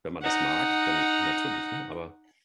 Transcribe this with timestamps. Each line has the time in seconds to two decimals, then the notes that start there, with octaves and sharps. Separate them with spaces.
0.22 D#4 F#5